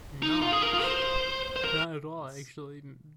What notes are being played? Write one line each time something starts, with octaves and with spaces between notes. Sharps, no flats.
D#4
F4
G#4
A#4
F4
C5
C5
A#4